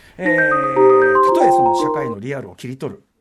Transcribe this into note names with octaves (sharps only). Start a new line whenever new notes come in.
D#4 C5 A#6
G6
D#6
D#6
D#4 G4 C5 A#5
D#6
G6
C6
F4 C5 A#5
G5
G5
A#5
D#4 A#4 C6